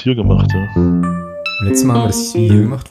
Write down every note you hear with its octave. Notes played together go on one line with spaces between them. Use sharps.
G1
A5
F2
D5
E6
C3
A#3
F3
G#2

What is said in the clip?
hier gemacht, ja. Letztes Mal haben wir das wie hier gemacht.